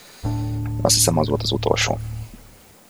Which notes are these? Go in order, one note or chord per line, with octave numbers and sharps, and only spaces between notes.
D1 A2 D4